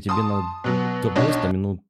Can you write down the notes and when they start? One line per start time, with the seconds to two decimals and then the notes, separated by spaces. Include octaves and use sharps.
0.09 A5 C6 D#6
0.64 B2 F#3 B3
1.16 B1 D4 C#5 D#5